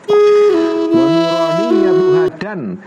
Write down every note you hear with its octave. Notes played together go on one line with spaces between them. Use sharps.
G#4
F#4
E4
E4
F#4